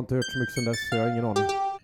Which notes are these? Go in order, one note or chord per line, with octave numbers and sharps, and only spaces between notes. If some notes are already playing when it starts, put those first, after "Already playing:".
G6
C#7
A6
F5
G4
G4